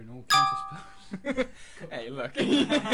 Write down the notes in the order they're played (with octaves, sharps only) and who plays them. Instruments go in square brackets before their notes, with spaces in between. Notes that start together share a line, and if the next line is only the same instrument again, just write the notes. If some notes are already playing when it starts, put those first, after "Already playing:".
[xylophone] G5 D6 D#6 G#6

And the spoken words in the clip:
and all counts, I suppose. Hey, look.